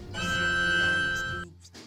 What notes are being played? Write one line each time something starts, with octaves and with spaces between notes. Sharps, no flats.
F2 E6 F#6 G6